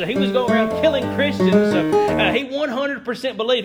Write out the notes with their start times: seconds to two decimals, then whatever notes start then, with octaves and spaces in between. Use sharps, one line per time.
0.16 G3
0.48 A3
0.71 F2
1.02 G2
1.40 F#3
1.52 G#3
1.71 D#3
1.92 G#4
2.08 D#2